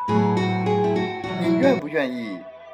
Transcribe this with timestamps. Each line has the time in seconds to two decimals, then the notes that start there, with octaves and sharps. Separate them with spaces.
0.08 A2 F#3 B3 G#4
0.37 F#4
0.66 G#4
0.84 E4
0.96 F#4
1.23 E2 B2 F#3 F#4
1.44 E4
1.63 F#4